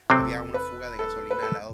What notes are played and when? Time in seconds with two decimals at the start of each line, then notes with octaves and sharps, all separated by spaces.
0.10 C3 F#3 C4 A4
0.54 B4
0.99 A4
1.30 B4
1.42 A4